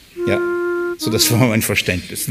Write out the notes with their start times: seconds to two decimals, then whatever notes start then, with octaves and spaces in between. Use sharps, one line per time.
0.17 F4
1.01 D#4
1.12 F4
1.23 D#4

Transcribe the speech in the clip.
Ja, so das war mein Verständnis.